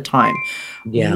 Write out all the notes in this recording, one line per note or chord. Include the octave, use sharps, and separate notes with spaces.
C6
C7
D7